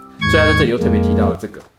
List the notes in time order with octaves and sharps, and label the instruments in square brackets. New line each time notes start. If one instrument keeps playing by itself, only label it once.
[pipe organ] D#2 G#2 C#6 G#6
F2 G#3 A#3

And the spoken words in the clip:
所以他在这里又特别提到了这个。